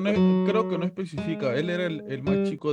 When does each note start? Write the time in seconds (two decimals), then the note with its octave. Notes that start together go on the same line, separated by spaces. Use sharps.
0.16 F#3
1.18 G#3
2.27 G3